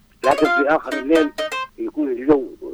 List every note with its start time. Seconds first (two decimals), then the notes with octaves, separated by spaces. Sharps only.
0.24 C5
0.31 C#5
0.38 D#5
0.45 F4 F5
0.92 D#4 D#5
1.15 D#4 D#5
1.38 D#4 D#5
1.52 C5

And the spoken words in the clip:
لكن في آخر الليل يكون الجو